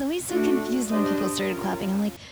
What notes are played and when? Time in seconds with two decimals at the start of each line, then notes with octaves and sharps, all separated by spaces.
0.29 A3 D4 F#4
0.88 D4 G4 C5 D#5
1.48 C#4 F4 A#4